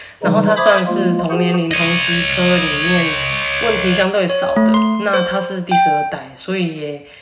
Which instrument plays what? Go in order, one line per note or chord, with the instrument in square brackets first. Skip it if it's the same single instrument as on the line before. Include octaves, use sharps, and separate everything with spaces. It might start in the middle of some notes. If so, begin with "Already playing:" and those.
[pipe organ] C#3 E3 G3 G#3 D#4
C5 E5 B5 D6 D#6 G#6
F3 G#3 A#3 F4
F#4 G#4 C5 F#5
[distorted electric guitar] C#5 D#5
[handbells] C#5
A3
C6
C5
G5